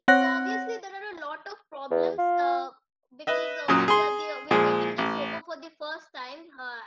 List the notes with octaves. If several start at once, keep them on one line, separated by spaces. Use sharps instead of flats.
C4 C#5 F#5 F#6 A#6
E2
F4
B4 D#5 E5
F#2 A#2 F#3 D#6
G#4 C6
A#2 F3 G#3 G#4
A1